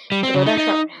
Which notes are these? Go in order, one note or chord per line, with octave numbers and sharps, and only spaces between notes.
G3
C4
C#3
D#4
D#4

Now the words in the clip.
得的事儿。